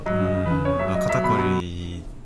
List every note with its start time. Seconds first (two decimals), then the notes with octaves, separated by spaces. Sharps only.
0.06 F#3 D#5
0.20 C#3
0.25 D#5
0.35 C#3
0.46 B4
0.51 C#3
0.65 C#3 C#5
0.79 F#3 E5
0.94 F#3 D#5
1.09 F#3 E5
1.24 B2 B5
1.39 F#3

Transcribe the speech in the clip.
うん、うん。まあ、肩こり